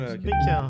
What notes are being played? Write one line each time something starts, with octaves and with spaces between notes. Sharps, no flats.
F#3
D2
G5
D3